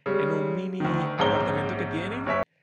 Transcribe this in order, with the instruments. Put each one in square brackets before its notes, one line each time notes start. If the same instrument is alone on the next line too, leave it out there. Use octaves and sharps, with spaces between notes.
[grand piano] C#3 G3 G#3
D2 D#3
A#1 G#2 C4 C#4 A#5 G7
F#1 C#5 E5 B6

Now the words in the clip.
en un mini apartamento que tienen